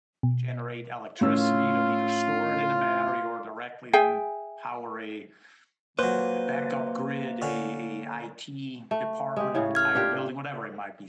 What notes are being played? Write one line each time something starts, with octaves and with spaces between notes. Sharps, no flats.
B2
A2 C#4 F4 E6
G#4 E5 G5 G#5
A#2 F#3 A#3 B4 C5
D3 C#4
A3
G#3 G4
A2 C#3 C#4
F6 G#6
D4 F4 G4